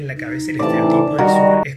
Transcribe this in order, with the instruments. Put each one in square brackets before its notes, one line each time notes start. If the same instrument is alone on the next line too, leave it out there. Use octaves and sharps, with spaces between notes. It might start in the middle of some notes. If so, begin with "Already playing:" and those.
[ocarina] D#4
[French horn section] A2 C3 E3 [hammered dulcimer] D5 A5
[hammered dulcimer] D#3 F#4 A#4 [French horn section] G3